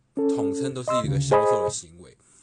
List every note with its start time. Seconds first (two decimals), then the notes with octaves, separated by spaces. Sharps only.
0.17 C#4 A4
0.88 D#5 C6 E6
1.04 D2 C#3
1.31 G#4 C5 D#5 G#5 B5 D#6